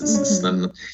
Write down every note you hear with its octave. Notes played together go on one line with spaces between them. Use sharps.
D4
C#4